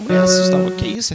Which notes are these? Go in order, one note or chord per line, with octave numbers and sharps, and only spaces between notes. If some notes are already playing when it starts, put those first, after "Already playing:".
F#3